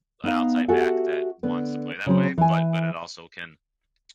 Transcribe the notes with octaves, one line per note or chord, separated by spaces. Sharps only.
B3 D#4 F5
F#4 G4 A4 E5 F#5 G#5
D3 B3 B4
C#3 F#3 C4
E3 G#5